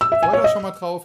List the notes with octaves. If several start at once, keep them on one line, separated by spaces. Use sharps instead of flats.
E6
E5
G#5
C#5
D#5